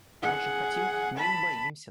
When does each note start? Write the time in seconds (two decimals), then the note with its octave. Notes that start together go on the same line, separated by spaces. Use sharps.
0.22 G#4 F#5
1.17 A5 B5